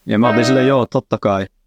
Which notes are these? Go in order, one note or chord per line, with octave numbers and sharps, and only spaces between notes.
G3 B3 D#4 D5 E5